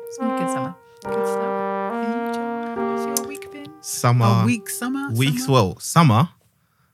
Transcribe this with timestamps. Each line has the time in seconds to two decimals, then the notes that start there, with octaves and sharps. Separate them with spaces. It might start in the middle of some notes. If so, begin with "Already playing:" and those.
Already playing: A#4
0.20 C4
1.05 G3 A#4
1.90 A#3
2.76 A#3 G4